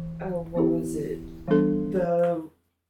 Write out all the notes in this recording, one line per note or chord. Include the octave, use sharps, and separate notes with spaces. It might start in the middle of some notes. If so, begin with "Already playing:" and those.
Already playing: E3
E3 B3 E4 G4
E3 G3 B3 D4 A4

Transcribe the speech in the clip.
oh, what was it? The